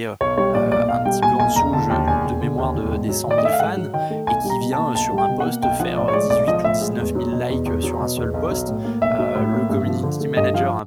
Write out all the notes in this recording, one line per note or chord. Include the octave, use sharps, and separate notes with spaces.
B1 C#5
G3 C#5
A#2 D5
B1 D5
B1 F5
G3 G5
A#2 G#5
B1 G#5
E1 A#5
D3 A5
D#2 A5
E1 G#5
E1
D3
D#2
E1
G#2
F#3
D#3 D5
D#5
A3 E5
F5
G#2 F#5
F#3
D#3 G5
A3
B1 G#5
G3
A#5
B2
A5
A#3
B1 A5
G3
G5
B2
F#5
A#3
B1 G5
F3 F#5
A2 D5
C#5
G#3 D5
B1 D5
F3 D#5
A2 E5
G#3
E2
F#3
B2
E2
E2
F#3
B2
E2
B1
F#3
A2
A#3
B1 E5
F#3
A2
A#3
G2
F3
D3
A3
G2 D#5
F3 F5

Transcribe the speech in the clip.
est euh, un petit peu en dessous de mémoire de, des 100 000 fans et qui vient euh, sur un post faire 18 ou 19 000 likes euh, sur un seul post. le community manager un